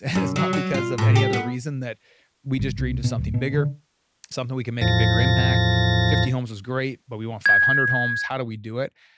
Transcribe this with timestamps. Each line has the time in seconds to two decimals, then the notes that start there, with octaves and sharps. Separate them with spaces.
0.15 F#2
0.36 F#3
0.53 F#3
0.74 F4
0.98 A2
1.16 G4
1.33 B3
2.59 G1
2.78 C2
3.04 B2
3.18 D1
3.34 B2
3.54 D3
4.81 E2 A2 F3 A6 A#6
7.46 G#6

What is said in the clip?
And it's not because of any other reason that we just dreamed of something bigger, something we can make a bigger impact. 50 homes was great, but we want 500 homes. How do we do it?